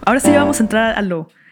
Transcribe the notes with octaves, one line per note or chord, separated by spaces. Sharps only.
G2 G3 A#3 C#4 E4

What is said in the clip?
Ahora sí vamos a entrar a lo,